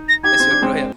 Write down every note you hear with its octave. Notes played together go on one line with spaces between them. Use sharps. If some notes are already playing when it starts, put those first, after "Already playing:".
Already playing: D#4
A#6
D#4 G4 G#6
C4
D4
G#3 C4